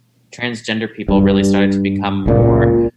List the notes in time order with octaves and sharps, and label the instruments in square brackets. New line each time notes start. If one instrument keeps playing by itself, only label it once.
[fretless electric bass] G2
C#2 A#2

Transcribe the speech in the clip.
transgender people really started to become more